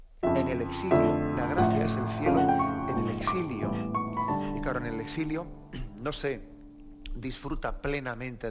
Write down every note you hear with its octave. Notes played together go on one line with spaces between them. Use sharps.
F2 C#3 F3 E5
F2 D3 F3 A3 E5
A1 A2 F3 F#5
F2 C#3 F3 A3 C#4 F5
F#5
G5
C#6
A#1 G#2 F3 G#3
D6
A1 A2 E3 G3 B3
C#6
B5
D3 G3 A5